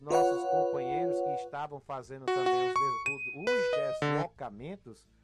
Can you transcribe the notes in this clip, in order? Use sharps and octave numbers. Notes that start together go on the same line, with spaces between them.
F4 B4 C#5 F#5
F#4
F#4
C#6
D#7
B4
D#5
D3